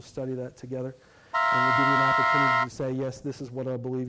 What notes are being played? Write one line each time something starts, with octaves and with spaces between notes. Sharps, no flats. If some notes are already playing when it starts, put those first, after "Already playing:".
E5 F5 A#5 C6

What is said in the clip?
study that together and give you an opportunity to say, yes, this is what I believe.